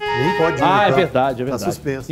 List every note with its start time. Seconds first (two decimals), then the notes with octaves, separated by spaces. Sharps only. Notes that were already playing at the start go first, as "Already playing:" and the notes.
Already playing: G#4
0.08 A#5
0.25 A#5
0.42 A#4
0.59 C#5
0.70 C#5
0.76 D#5
0.92 F5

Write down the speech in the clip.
Nem pode ir. Ah, é então. verdade, é Tá verdade. suspenso.